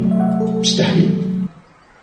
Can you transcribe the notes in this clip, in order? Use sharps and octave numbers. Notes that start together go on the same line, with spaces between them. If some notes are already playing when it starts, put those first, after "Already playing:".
Already playing: C3 F#3 A3
E5
F#5
E5
A4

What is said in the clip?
مستحيل.